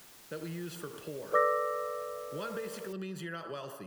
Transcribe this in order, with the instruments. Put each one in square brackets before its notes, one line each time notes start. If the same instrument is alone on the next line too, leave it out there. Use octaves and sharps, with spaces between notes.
[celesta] A4 B4 D5 D6 E6 A#6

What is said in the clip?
that we use for poor. One basically means you're not wealthy.